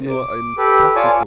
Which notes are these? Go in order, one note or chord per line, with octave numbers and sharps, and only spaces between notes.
D6
G4 A4 B4
F4 C#5 D5 G#5 A5